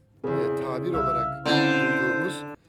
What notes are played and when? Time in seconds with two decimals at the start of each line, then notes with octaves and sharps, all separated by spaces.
0.24 E2 C#3 C4 G#4
0.93 C2 E5 F5
1.46 D3 C4 C#4 E4 C5